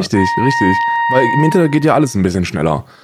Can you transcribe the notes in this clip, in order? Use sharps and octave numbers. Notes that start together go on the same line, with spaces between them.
A#5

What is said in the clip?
Richtig, richtig. Weil im Internet geht ja alles ein bisschen schneller.